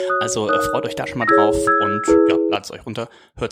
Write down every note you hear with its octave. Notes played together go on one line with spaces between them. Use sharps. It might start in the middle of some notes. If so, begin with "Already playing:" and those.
Already playing: F#4 C#5
D#6 F#6
D#4 A#4 C#5 D#6 F#6
A#6
E4 G#4 C#5 E6 G#6
E6 G#6
E4 G#4 B4